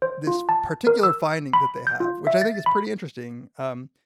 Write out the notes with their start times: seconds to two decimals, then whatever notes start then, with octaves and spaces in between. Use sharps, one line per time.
0.02 C5
0.27 F4
0.49 A5
0.87 A#4
1.03 E6
1.53 B5
1.87 G6
2.00 F4
2.27 E5
2.42 A6
2.66 B5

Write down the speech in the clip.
this particular finding that they have, which I think is pretty interesting, um,